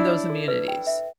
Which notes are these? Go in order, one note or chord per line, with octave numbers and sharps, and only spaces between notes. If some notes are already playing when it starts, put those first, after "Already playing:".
Already playing: D4 E4
C#5
A4
B4
G5
E5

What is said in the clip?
those immunities.